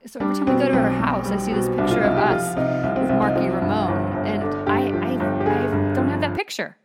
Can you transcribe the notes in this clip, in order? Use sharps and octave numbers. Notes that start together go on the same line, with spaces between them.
G3 D4
B2 C4
B1 C4
B1
G3
B2
C2 D4
F4
C2 D#4
G4
F3 F4
C3 D#4
C2
C4
C2 C4
D#4
F3 C4
G2
G1
G1
D3 D4
G2 G4
F3
G1
G4
D3 G#4
G2
F3